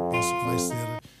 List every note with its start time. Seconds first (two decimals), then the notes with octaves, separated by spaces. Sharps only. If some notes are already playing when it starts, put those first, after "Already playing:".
Already playing: F2
0.14 F4
0.43 F2
0.71 D#4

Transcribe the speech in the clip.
Penso que vai ser